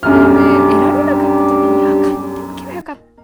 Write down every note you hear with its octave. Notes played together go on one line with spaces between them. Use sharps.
B1 F#2 G3 D4 G4 F6